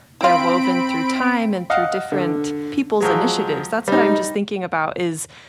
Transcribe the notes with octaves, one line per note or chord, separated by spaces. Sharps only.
C4 E4 F4 B5 D7
D#5 F5 F#5
D3
F3 F#3 G#3
G3 D#4